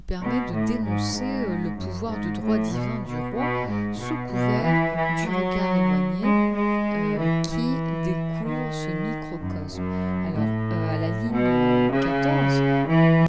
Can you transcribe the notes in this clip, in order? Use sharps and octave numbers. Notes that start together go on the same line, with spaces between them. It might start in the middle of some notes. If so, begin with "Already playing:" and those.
B2
A2
G#2
G#2
F#2
G#2
A2
B2
B2
B2
G#2
B2
B2
E3
E3
F#3
G#3
G#3
E3
E3
D#3
F#2
F#2
A2
B2
C#3
E3